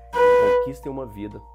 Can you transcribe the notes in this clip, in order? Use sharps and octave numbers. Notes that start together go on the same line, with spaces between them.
B4